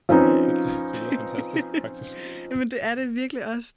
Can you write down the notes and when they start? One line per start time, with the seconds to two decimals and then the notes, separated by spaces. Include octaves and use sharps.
0.09 F3 C4 C#4 D#4 B4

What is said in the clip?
Det, det, det lyder fantastisk, faktisk. Jamen, det er det virkelig også.